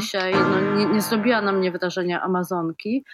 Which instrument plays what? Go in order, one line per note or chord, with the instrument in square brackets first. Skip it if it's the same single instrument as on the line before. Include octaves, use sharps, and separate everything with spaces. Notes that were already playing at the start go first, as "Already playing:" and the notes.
[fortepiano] G#1 B2 D#3 C5 D6 F6